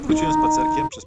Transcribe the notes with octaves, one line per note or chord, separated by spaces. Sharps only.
D#4